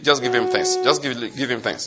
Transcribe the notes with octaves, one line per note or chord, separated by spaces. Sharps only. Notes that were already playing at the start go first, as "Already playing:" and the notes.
F#4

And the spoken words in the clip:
Just give Him thanks. Just give, give Him thanks.